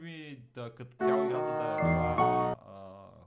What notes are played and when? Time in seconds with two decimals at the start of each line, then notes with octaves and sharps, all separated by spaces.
1.01 A3 F#4
1.32 D#3
1.78 E2 D5 C7
2.18 B1 D#4 F#5 C#6